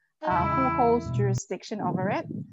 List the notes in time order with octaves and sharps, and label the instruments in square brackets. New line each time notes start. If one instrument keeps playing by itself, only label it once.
[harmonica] D#4
[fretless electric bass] E2 C#3 G#3 [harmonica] E4
[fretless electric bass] B2 G#3 B3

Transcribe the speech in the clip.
Uh, who holds jurisdiction over it?